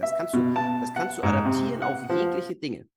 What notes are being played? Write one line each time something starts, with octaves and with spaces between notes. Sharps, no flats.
E5
B2
A5
F#5
G#2
C3
F#5
F3